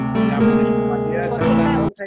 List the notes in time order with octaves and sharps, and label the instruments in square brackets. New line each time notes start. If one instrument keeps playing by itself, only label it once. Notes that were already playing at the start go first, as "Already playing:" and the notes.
Already playing: [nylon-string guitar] D2 C3
G3 A3
G#3 A#3
D2 C3 E3